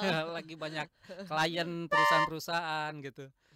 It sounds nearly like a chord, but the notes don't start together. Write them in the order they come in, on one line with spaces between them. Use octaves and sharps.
D5 A#5 C6